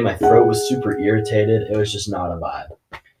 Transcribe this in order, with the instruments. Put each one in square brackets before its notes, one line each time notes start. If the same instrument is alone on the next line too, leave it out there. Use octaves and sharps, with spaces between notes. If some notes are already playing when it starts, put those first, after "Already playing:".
[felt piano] G#4 F#5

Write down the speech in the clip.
My throat was super irritated. It was just not a vibe.